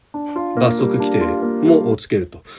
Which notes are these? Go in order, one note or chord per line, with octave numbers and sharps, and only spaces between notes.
D4
F4
A#3
G3
D4
F4
A#3
G3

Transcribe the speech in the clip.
罰則規定もつけると。